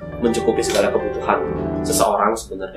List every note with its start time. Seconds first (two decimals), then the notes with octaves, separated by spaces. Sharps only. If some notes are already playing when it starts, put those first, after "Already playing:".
Already playing: E2 D3 F#3 D5
0.12 D5
0.27 G4
0.56 F#4
0.71 G4
0.85 D5
0.99 C5
1.21 A4
1.44 E2 D3 G3 F#4
1.58 E4
1.73 D4
1.88 E4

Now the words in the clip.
mencukupi segala kebutuhan seseorang sebenarnya.